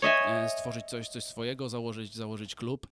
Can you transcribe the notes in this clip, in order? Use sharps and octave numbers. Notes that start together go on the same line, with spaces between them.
C#5 D#5 E5 G#5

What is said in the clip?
e, stworzyć coś, coś swojego, założyć, założyć klub.